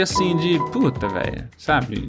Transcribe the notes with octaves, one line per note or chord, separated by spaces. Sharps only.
F#2 D#3 F#3 B5
B5
A#5